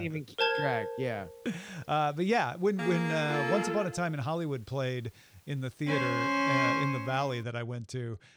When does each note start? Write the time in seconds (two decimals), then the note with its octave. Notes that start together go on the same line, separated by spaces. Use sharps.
0.38 A#4 C5 A5 G#6
2.79 A#3 G#4
3.28 F4 A4
5.86 C#4 C5